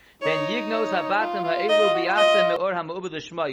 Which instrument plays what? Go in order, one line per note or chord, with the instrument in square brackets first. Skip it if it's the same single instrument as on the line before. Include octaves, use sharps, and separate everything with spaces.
[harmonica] D#4 [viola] C#5
[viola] C#5
[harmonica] F4
F4
[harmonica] D#4 [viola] D#5
[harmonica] F4
F#4
F4
[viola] D#5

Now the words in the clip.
then yignos habatim ha'elu v'yasem meor ha'mu'ubud.